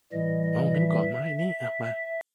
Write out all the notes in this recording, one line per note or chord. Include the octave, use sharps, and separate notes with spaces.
A2 E3 G3 D#5
D#5
E5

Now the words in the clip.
เอางั้นเกาะไม้นี่อะมา